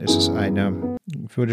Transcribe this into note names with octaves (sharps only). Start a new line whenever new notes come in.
F#2 E3 B3 E4 G#4
B3